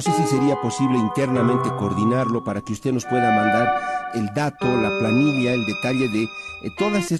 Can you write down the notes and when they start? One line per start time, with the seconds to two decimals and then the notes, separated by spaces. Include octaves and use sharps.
0.06 D#4 G#4
0.34 B3 C6
1.35 C3 C#6
3.06 D5 F#5
4.61 G3 D#6
6.78 F4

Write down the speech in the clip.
sé si sería posible internamente coordinarlo para que usted nos pueda mandar el dato, la planilla, el detalle de eh, todas,